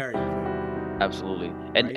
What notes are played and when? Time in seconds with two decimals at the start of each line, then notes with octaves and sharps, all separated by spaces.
0.14 E2 C3 D#3 G3 C4 E4
0.46 F#4
0.76 D#4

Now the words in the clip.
very quick Absolutely. And Right?